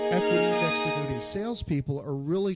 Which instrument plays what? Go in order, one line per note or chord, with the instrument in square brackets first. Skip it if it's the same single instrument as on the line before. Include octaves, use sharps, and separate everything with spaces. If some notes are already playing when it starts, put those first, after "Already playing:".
Already playing: [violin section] A#3 D#4 G#4
F6
D#6